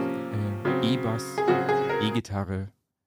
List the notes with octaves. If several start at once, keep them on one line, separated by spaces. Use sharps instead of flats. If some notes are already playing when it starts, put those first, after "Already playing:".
Already playing: C3 F3 A#3 C#4
C#3 F#3 C4
G#4
C#3 F#3 C4 F#4
G#4
A#4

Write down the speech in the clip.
äh, E-Bass, E-Gitarre,